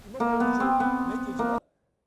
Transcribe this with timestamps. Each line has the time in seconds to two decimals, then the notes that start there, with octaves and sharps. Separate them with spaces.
0.20 A#3
0.40 B3
0.60 C4
0.80 B3
1.39 A#3